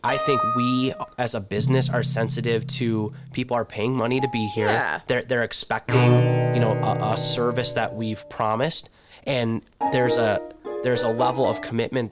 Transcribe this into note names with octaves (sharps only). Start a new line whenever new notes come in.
D#5
C3 E3 A3 C#4
G#5
B2 D3 D#3
C#4 D#5 G#5 A#5
D#4 F4 A#4 D#5
F4 G#4 D5
D#4 B4 D5
D#4 E4 B4 G#5
D4 E5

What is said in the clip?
i think we as a business are sensitive to people are paying money to be here Yeah. they're they're expecting you know a, a service that we've promised and there's a there's a level of commitment